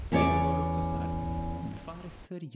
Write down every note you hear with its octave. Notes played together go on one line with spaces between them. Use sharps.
E2 C#4 G#4 C#5 D5